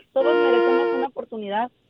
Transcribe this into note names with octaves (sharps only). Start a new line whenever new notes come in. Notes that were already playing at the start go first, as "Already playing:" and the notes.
F4 A#4